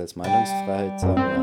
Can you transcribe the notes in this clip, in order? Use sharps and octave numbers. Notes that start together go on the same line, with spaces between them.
G3
F#2
C4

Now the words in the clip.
als Meinungsfreiheit sagen? Ja,